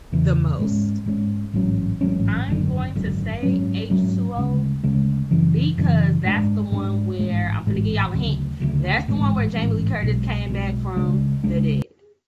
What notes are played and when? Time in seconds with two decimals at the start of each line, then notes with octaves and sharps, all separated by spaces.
0.12 E2 C#3 E3
0.59 G#2 G#3 C#4
1.06 G#2 G#3 C#4
1.53 A1 G#2 F#3 C#4
2.01 A1 G#2 F#3 C#4
2.48 G#1 F#2 D3
2.95 G#1 F#2 D3
3.43 G#2 F#3 C#4
3.90 G#2 F#3 C#4
4.37 D2 C#3 G#3
4.83 D2 C#3 G#3
5.31 F#2 C#3 E3
5.78 F#2 C#3 E3
6.25 G#2 G#3 B3 D4
6.72 G#2 G#3 B3 D4
7.19 A1 G#2 G#3
7.67 A1 G#2 G#3
8.13 D2 C#3 F#3
8.60 D2 C#3 F#3
9.08 A1 G#2 G#3
9.55 A1 G#2 G#3
10.02 B1 B2 G#3
10.49 B1 B2 G#3
10.96 C#2 C#3 G#3 D4
11.44 C#2 C#3 G#3 D4